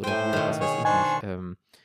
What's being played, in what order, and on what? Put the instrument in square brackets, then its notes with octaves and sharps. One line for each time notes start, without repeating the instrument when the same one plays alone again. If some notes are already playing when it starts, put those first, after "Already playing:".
[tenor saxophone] A2 [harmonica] C5 [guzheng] G5 G#5
[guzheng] B2 D#3
[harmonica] G#4 C#5
[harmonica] D4 D#4 C#6 [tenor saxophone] C5 [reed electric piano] G#5